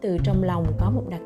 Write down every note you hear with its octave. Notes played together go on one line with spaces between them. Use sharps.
C#3
D#3
G#2
G#2
G#2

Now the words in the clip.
từ trong lòng có một đặc